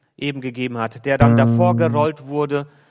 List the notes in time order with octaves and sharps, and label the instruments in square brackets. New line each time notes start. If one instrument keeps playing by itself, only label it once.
[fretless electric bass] A#2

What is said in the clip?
eben gegeben hat, der dann davor gerollt wurde,